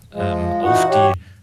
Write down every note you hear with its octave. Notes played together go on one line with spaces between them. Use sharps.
F3 G#3
E3 D#4 F#4 F#5
G4 C#5